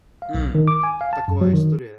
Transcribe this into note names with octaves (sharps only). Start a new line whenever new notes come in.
F5
B1
D#3
D6
G#5
F5
A5
F#2
F#3
D#3